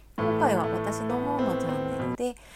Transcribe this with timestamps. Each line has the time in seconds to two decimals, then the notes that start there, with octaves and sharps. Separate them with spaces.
0.18 A2 E3 A3
0.64 A3
1.09 B3
1.39 C4
1.69 C4
2.00 B2